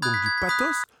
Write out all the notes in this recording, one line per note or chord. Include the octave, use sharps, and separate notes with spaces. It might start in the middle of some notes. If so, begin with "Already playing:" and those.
B5 D#6 F#6 G#6
B6
G#6
B6
B5 D#6 F#6 B6